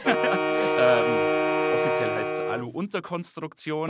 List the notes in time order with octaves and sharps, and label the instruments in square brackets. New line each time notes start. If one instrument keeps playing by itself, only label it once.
[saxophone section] D#3 D#4 F#4 A#4